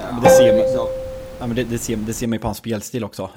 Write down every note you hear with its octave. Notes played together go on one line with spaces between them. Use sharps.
C5 G5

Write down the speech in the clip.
Ja, men det ser man, liksom... Ja, men det, det, ser, det ser man ju på hans spelstil också.